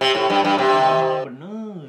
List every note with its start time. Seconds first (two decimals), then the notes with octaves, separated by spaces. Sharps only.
0.01 C3
0.15 A2
0.30 G2
0.45 G2
0.58 C3